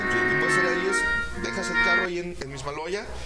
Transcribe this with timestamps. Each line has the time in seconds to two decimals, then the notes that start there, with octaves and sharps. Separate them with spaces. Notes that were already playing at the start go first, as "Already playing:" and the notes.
Already playing: A3 C4 D#4 F#4
0.47 A4
0.89 A#4
1.31 A#3 F4
1.73 A#4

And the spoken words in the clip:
Entonces lo que puedes hacer ahí es, dejas el carro ahí en, en Mismaloya